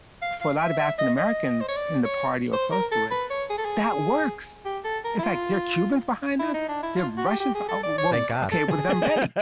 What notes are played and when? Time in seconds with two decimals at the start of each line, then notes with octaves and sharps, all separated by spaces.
0.22 F5
0.41 F5
0.60 E5
0.79 E5
0.98 D#5
1.17 D#5
1.61 C5
1.68 C#5
1.76 D5
2.05 C#5
2.53 C5
2.72 A#4
2.92 A4
3.11 B4
3.30 C#5
3.50 G#4
3.58 A4
3.65 G#4
4.65 G4
4.84 A4
5.04 A#4
5.19 E4
5.23 F4
6.39 E4
6.54 D#4
6.68 D4
6.83 E4
6.96 F4
7.17 F#4
7.26 G4
7.40 G4
7.55 G#4
7.69 A4
7.83 D5
7.98 C#5
8.13 D5
8.51 A4
8.70 G#4